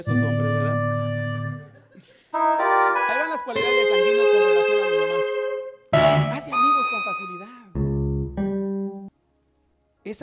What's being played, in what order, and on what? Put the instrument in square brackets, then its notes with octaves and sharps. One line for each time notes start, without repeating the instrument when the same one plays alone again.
[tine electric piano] A2 D3 B3 [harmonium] D5
[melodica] D#4 E4
F4 G4 A#4 D5
B4 G#5 B5
[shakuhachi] G#4 [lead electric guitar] C5
[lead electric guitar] D2 [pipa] E5
[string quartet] D#6
[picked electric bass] C#2
G3